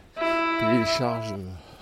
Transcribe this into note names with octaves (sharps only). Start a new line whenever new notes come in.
E4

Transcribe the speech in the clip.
payer les charges